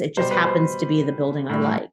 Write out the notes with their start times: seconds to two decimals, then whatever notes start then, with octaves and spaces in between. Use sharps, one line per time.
0.17 B2 G3 C5
0.31 B4
0.45 C5
1.49 A2 G3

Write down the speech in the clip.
It just happens to be the building I like.